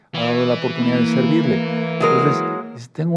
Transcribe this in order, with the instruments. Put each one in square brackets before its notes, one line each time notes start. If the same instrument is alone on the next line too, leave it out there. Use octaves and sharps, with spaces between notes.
[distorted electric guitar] E3
[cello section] A#3
[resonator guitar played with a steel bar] F#3 G#3 A#4